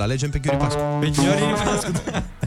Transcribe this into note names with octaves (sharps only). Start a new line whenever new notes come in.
C#3
D3
D3
C#3
D3
D3
G#3